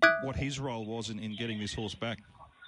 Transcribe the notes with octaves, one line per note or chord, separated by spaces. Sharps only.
E5 D6 D#6 F#6 G#6 D7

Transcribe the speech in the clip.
what his role was in, in getting this horse back.